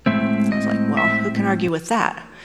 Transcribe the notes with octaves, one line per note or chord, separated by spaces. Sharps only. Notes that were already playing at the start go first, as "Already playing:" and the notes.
A2 G#3 C4 E5
D#5
E5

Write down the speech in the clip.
And I was like, well, who can argue with that?